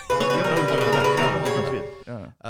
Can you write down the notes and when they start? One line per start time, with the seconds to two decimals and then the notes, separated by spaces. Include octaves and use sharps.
0.10 C#3 B4
0.20 C#5
0.30 B4
0.33 G3
0.44 A#4
0.56 G3 B4
0.68 A#4
0.78 C#3 B4
0.92 A#4
1.00 C#3 B4
1.17 A#4
1.23 G3
1.45 C#3 C#5